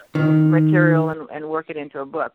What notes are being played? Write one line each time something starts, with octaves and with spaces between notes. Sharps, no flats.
D#3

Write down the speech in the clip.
that material and, and work it into a book.